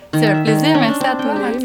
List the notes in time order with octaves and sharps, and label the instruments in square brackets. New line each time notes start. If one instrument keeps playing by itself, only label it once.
[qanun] D#3
E5
D#3
C#4
D4
C4
G5
G4